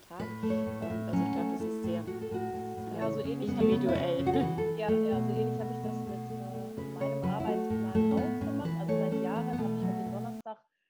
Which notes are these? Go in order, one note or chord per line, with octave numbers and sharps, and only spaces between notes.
A2 B4
A3
C#5
A2
E5
A2
F#3 C#4
A3
A3 E4
A2
A2 F#4
A4
A2 F#4
A2
A2
C#3 C#5
C#3 C#4
C#3 B3
A3
C#3 B3
E4
C#3 C#4
C#3
F#4
A4
E3 F#4
A4
E3
A3
B2
A3
B2
A3
B2
A3
A3
C#3 B4
C#3 C#5
F#3 B4
E4
A3 F#4
A2
A2 A3
C#4
A2 B3
A2 C#4
E3 B4
A3 C#5
A3 C#4
E3 B3
B3
B2 A3
F#3
B2